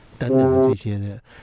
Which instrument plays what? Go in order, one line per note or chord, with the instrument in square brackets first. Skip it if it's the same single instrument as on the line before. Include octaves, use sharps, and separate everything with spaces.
[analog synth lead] C3
C3